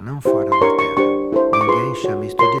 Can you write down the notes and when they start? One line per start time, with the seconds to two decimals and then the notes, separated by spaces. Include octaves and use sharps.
0.25 E4 G4 C5
0.52 C6
0.61 D4 G4 A#4 C#5 C#6
0.79 C#6
0.97 D4 G4 C5 C#6
1.32 E4 A4 C5
1.53 D6
1.61 C#6
1.68 F4 G#4 B4 C6
2.04 F#4 A4 C#5
2.39 F4 A#4 C#5 C6